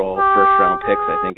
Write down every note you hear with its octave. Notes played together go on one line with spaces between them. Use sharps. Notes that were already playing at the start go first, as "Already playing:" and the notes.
G4
G#4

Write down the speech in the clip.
all first round picks, I think,